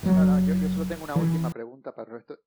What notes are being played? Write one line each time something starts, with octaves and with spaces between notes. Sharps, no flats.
F#1 F#3
E3